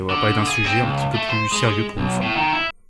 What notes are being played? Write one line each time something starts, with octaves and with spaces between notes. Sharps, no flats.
D3
G#4
C4
C#2
A3
C5
G#3
B1
A2
D#3
E4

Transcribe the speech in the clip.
On va parler d'un sujet un petit peu plus sérieux pour une fois.